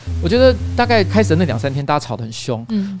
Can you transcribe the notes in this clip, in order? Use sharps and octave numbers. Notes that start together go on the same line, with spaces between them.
F2
E2
E2
F2
G2
A2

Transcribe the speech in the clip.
我觉得大概开始的那两三天，大家吵得很凶，嗯。